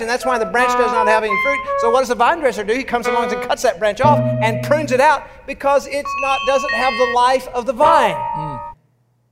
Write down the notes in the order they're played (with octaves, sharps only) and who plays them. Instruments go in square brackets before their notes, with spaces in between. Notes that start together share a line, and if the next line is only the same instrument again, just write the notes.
[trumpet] E5
B3
B4
C6
C#5
[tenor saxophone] B3
[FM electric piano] B2 A#3 B3 [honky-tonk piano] D#5
[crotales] C#6
E7
G7
A#6
C7
[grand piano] D5 A5 A#5 C6 D6 D#6